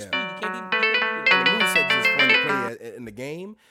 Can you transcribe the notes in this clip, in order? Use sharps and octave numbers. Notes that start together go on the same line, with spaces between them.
F#3 D5
F#3
A3 B4
A4
B4
A3
C5
F#3 B4
B4
F#3 D5
E5
A3 D5
C5
C4 D5
A4
B4
G3